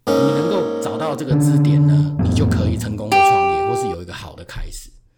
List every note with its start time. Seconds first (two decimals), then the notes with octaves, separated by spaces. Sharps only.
0.07 G#2 A#3 C#4
1.30 D3 C#4 D4
2.19 F2 A2 F#3 B3
3.12 G4